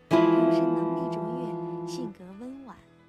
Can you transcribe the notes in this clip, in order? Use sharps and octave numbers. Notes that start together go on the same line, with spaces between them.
E3 F3 G#3 E4 F4